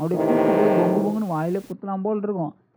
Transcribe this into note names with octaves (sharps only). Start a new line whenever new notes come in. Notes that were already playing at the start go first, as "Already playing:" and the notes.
A2 C3 D#3 E3